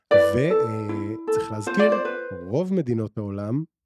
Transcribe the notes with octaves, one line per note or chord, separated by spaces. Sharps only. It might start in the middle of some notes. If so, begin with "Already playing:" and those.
E4 B4 D5
A4
E4
A4
F4 C5
D5
C5
B4